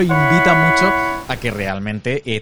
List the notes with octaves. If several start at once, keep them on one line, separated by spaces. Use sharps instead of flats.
E4 C#5 F#5 B5